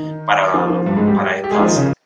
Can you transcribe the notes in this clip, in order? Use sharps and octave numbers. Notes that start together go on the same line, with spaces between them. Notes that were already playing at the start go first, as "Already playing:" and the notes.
Already playing: D#3 D#4
F3
F3
G2 G3
G#2 G#3
G3 G4
G4
G#3 G#4
F3 F4
D#3 D#4
C#3 C#4